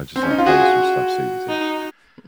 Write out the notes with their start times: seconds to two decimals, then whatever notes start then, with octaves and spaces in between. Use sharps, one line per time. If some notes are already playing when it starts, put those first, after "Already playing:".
0.16 C4
0.23 C#4
0.30 D#4
0.38 F4
0.46 F#4 G#4
1.48 D#4